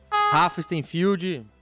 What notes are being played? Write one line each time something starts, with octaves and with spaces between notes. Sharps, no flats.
G#4